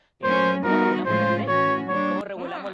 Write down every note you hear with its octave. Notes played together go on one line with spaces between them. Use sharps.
F#3 A3 C#4 C5
G3 B3 D#4 F#4 A#4
A2 F3 G#3 C#4 F4 C5
E3 A3 C#4 F#4 C#5
G3 A#3 D4 C#5